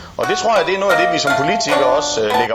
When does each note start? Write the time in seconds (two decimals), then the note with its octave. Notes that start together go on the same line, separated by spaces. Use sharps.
0.23 F#4
0.56 G3
0.89 A#3 D#5 F5
1.27 A3 F5
1.69 B2 F3 D4 C#5
2.30 B3 A5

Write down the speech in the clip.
Og det tror jeg, det er noget af det, vi som politikere også øh, lægger